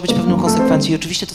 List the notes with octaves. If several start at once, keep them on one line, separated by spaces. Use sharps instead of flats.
G1 A#3 A#4
F#2 D#3
F2 A3 A4
C4 C5
D3 G3 A#3